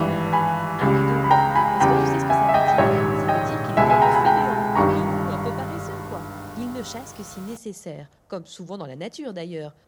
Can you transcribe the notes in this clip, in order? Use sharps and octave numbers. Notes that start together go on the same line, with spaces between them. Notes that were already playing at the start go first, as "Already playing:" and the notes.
Already playing: G#1 G2 E3 G3 B5
G#5 B5
C#2 C#3 G3
B5
G5 A#5
G#5 B5
E2 C#3 G3 G5 A#5
E5 G#5
E5
D#5 G5
G5
A#1 G#2 D#3 G3 C#5 E5
D#5 G5
C#2 B2 G#3 E5 G#5
E5 G#5
G5 A#5
G#5 B5
G5 A#5
G1 G2 D#3 G3 A#5 C#6